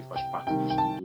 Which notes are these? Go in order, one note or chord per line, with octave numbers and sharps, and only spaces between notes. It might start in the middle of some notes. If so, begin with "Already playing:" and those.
Already playing: C3
G5
C3 D#3 G3 G5
G5
A5